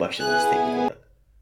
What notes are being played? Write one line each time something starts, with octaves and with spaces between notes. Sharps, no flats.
B3 E4 G#4 F#6